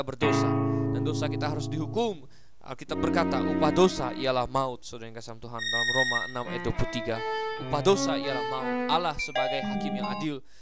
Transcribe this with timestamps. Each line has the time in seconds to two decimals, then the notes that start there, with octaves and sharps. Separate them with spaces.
0.22 A2 C#3
2.90 F#2 F#3 D#4 E4
5.57 A#6
6.46 F3
6.76 E4
7.14 A4
7.60 C3
7.93 C#4
8.24 A4
8.61 B3
9.19 D7
9.35 D#5 F#5 G5
9.61 C#2 G#3 D6
9.74 D#3 G3
10.03 G#5 C6